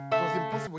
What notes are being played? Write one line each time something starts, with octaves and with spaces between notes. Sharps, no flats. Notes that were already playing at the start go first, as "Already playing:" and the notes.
Already playing: C#3
A3 E5
C#3